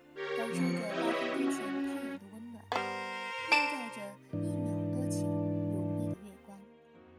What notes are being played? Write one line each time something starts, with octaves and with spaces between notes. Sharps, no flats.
G4 A#4 C#5
F3 C4 C#7
E4 G4 B4 C#5 D#5 E5
C#4 F#4
C#4
G3 B3 A#4 C5
D4 D7 E7
G#2 E3 D4